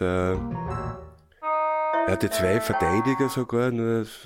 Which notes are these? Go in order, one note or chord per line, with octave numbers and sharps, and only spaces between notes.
G3 G4 A#4
B1 A#3
B2 E3 F3 C#5 A#5
A1 D#2 A#2 D#3 F#4 G4 E6
D#4
E4 C#5 E5
A3 E5
F#3 C#5 G5 A5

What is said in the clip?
Äh, er hatte zwei Verteidiger sogar, nur